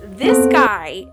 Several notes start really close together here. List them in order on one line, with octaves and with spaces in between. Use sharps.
C4 A4 C5 B3